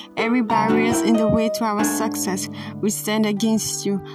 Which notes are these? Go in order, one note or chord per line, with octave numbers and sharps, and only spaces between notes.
A4
D#2 C#3 G3 A#5
B2 F3 B3 D4 F#4 B4
A2 E4 A#4 F5 G5
D#5
G#2 A3 D4 A4 G#5